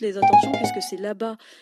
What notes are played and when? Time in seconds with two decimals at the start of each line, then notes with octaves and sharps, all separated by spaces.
0.22 G5
0.33 G#5
0.43 F5
0.54 F5
0.64 F#5